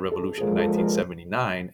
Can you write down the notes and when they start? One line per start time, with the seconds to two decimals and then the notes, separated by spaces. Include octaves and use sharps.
0.12 A4
0.38 A#2 F3 G#3 G#4
0.58 A4
0.77 A#4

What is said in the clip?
revolution in 1979